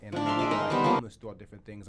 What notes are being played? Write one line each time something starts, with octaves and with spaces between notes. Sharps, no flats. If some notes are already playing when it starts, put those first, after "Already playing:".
F3 D4
A#4 E5 F5 C6
G#3 D#5 E5 D6
D#4 A#4 D#5
G3 B3 B4 C5
F3 A#3 C#4